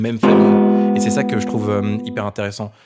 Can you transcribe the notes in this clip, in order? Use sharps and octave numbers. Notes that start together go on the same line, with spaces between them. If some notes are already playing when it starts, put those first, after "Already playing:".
G#3 B3 C4 F4 G4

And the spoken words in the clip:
même famille. Et c'est ça que je trouve euh, hyper intéressant.